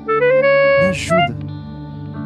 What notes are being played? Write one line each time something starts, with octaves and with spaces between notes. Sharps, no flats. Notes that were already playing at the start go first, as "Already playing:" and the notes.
A4
B4
C5
C#5
E5
F5